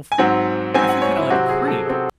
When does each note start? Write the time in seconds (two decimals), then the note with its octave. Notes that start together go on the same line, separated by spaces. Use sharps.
0.12 G#5
0.18 G#2 F#3 C4 F#5
0.74 G#2 F#3 C4 G#5
0.89 F#5
1.02 C#5
1.16 E4
1.30 C3 F#3 C4 F#4
1.49 G#4
1.68 A4
1.86 C3 F#3 C4